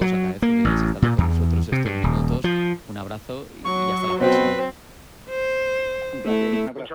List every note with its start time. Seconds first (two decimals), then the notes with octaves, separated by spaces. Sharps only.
0.01 F#3
0.42 A#3
0.65 A1
1.02 A#2
1.18 E2
1.72 C3
1.85 G2
2.04 D#1
2.44 F3
3.64 F#3 C#6
4.20 B2 C4 B4
5.29 C5
6.25 A3 E4